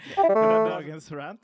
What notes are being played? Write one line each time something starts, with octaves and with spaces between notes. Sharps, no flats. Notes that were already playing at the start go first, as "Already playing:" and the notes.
G4
E4
G3
A3